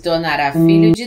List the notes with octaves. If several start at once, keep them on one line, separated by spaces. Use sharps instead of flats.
E3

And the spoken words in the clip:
tornará filho de